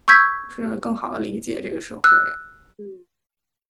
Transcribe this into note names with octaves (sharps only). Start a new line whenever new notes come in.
C#6 E6 G6 G#6 B6
E6 F#6